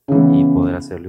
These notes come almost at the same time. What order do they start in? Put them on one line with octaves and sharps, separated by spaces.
C#3 E3 B3